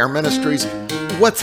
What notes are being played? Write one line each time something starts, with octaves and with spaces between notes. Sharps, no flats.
C4
G#2
D#3
G2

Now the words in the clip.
our ministries. What's